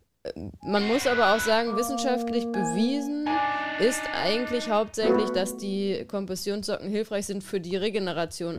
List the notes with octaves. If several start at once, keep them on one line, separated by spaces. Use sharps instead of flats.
G#5
C4 F#4 F#5
G2 E4 F#6
A#3
G#5
D4 D#4 D5 G#5
A3 B3 F4 F#4 B4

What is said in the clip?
Man muss aber auch sagen, wissenschaftlich bewiesen ist eigentlich hauptsächlich, dass die Kompressionssocken hilfreich sind für die Regeneration.